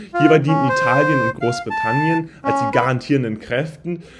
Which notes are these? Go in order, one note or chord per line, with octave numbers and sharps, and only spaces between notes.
F4
C#4
C5
F5
A5
C#4
B4